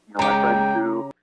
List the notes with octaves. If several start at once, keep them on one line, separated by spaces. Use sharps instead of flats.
C#3 G#3 G4 G5 A#5